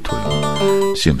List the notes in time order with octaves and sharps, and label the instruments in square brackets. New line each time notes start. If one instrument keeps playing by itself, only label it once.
[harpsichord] D4
D2
C6
D4 D6
C6
G3
B5
B5